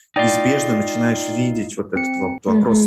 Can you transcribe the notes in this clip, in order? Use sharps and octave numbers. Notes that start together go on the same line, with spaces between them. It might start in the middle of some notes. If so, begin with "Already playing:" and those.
D#4 F4 D5 G5
C4 C#7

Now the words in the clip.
неизбежно начинаешь видеть вот этот вопрос mm-hmm.